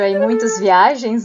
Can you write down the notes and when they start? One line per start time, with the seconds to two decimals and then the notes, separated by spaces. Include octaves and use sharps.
0.10 D5
0.18 C#5
0.26 A4